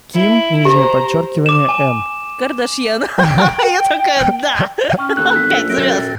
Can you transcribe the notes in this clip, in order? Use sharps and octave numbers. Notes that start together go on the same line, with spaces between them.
E4
G4 C5 A#5
D6 E7
G#5
G5
C#4 G5 C#6 F6
D#2 A4 F#6
G#1 B6
A#1
F#2 A#6 D7
A#4 G5 A6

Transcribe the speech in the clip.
Ким, нижнее подчеркивание, М. Кардашьян. Я такая, да. Пять звезд.